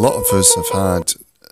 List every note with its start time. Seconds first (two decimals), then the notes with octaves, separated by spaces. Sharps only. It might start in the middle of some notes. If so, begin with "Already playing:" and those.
Already playing: A#4 A#5
0.09 B4 B5
0.30 B4 B5
0.50 A#4 A#5
0.71 B4 B5